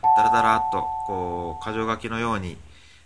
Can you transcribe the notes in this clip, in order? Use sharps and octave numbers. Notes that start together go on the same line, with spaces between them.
F#5 A5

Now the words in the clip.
だらだらっと、こう、箇条書きのように、